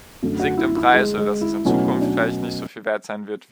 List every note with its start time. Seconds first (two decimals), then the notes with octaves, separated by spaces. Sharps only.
0.22 F#2 D3 A3
0.40 F#4
0.58 E4
0.76 E4
0.94 G#3
1.18 G#3
1.41 E4
1.65 B2 F#3 A3 C#4 E4
1.83 E4
2.01 D4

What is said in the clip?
sinkt im Preis oder dass es in Zukunft vielleicht nicht so viel wert sein wird